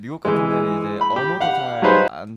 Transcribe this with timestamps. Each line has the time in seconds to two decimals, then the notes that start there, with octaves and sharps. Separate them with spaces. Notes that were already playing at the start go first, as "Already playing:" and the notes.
0.25 E3 G#3
1.01 B5
1.16 G4
1.40 F5 F#5
1.82 F#3 G3 D#4 G#4 B4 C5